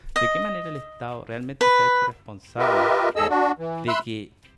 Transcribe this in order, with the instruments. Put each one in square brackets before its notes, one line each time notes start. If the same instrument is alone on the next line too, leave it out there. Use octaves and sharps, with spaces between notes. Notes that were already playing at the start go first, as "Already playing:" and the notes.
[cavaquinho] D#5
B4
[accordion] F4 G4 A#4 B4 D#5 E5
E2 G#2 G#4 A4 D#5 E6
D4 F#4
E3
E5 B5 C6 E6 F#6